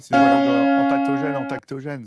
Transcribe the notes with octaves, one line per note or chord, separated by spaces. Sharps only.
C#4 F5